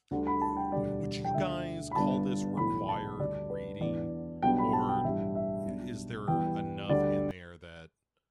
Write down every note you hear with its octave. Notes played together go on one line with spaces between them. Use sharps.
D2 D3 G3 D4
B5
A5
G5
E1 D2 D3 G3 D5
G5
D2 D3 A3 D4 E5
B5
G1 G2 G3 B3 D4 A5
B1 A2 E3 B5
A5
D2 D3 G3 D4 D5
B4
E2 E3 B3 D4 D5
B1 B2 G3 B3 D4 G5
B5
A5
G5
A1 G2 G3 D4 E5
E5
B1 B2 G3 D4
E2 E3 G3 B3 G5
D2 D3 G3 D4 D5